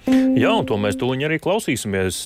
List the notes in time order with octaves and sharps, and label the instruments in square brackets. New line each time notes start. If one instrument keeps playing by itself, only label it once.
[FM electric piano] C4